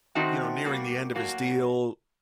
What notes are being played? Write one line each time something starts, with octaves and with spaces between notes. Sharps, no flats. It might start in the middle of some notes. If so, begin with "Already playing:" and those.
D#3 A3 C4 D#4 F#4
G3 A#3 F#4
A2 F#3 A#3 F#4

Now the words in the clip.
you know, nearing the end of his deal.